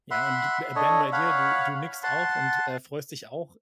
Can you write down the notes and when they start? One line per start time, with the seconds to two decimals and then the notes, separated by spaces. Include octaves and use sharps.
0.11 E5 F#5 B5 C6
0.76 D4 A4 C#5 D#5
1.13 C#5 F5 F#5 B5
2.03 F#5 A5 C6